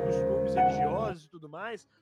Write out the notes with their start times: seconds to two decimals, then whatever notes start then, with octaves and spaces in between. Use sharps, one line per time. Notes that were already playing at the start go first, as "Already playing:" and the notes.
Already playing: D#2 C#3 F3 G#3
0.57 F#5